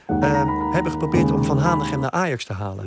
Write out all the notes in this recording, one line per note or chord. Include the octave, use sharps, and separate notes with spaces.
D#2 D#3 G#3 F#5
A#5
A#5
B5
B5
D#2 C#3 G#3
B5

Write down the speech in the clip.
Uh, hebben geprobeerd om Van Hanegem naar Ajax te halen.